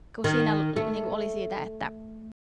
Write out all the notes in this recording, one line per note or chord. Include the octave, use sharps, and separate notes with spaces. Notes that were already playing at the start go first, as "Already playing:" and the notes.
D#3
A3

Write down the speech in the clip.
kun siinä niin kuin oli siitä, että,